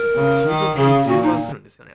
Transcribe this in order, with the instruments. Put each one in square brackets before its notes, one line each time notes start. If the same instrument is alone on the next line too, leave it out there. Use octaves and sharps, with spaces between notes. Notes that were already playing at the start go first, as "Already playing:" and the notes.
Already playing: [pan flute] A#4
[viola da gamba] C#3
D#3
[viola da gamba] C#3 [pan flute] G#4
[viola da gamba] A#2 [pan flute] F#4
[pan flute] D#4